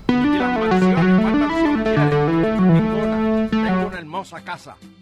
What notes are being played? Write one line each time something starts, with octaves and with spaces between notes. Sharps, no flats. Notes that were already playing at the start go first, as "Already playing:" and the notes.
B3
D4
B3
A3
F#3
F#3
E3
F#3
A3
D4
E4
D4
A3
A3
D3
D3
E3
A3
F#3
E3
A3
A3
F#3